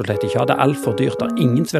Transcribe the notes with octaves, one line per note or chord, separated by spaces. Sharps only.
G#4 B4
C#4 C#5
G#4 B4
A#3 C#5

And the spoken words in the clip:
og slett ikke ha. Det er altfor dyrt. Det er ingen som